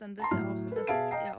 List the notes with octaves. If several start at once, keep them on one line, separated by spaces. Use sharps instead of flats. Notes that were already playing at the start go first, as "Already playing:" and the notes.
A5 A#5 C6
A2 F#3 F6 C7
A4 B4
B2 G#4 E5 F5 A5 D7
D#5 F5 G5 A#5 C7